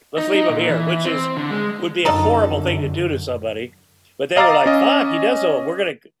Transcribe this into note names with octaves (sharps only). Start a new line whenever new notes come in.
D#4
D#4
A#2
E3
C4
D3
G#3
F#2 D3 D#4 A4
D#5 F5 A#5 D6 E6 A6
C#4 D#5